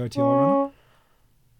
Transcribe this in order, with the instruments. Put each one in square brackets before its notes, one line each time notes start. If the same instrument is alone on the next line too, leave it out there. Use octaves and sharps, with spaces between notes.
[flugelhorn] C#4